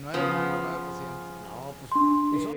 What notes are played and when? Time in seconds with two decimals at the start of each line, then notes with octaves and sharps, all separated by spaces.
0.14 C#3 F3 B3
1.92 D4 C6